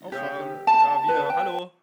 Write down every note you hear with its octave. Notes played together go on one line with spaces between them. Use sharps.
G4
A5
B4
G5